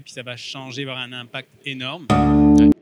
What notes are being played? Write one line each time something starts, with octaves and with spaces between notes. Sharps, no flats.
D2